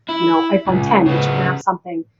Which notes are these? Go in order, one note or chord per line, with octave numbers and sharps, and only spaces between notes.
E4
C#2
C#3 B3